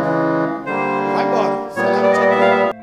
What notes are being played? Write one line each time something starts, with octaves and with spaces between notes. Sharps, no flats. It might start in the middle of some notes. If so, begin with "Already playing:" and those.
Already playing: C#3 E3 G#3
D3 G3 A#3 C5
A#2 G3 B3 C#5
D5
D#5
D5
E5
F5
E5